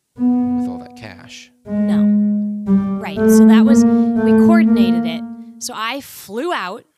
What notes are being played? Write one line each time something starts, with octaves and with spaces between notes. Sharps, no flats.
B3
G#3
G3
A3
A#3
A3
A#3